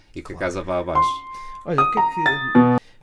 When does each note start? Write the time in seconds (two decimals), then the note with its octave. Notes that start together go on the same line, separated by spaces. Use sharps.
0.95 C6
1.78 D#6
1.97 A#5
2.26 A6
2.55 B2